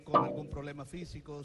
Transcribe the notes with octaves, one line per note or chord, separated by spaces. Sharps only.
C2 B2 D#3 D5